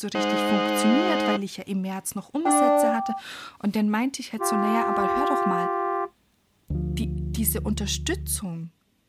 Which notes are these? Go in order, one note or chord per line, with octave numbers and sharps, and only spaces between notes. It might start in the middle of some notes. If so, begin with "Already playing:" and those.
G#3 D#4 C5 F#5
D4 G5 D6
F4 G4
D2 F3